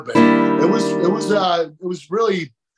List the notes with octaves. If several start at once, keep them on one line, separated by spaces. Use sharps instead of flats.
D#3 G3 A#3 D4 E4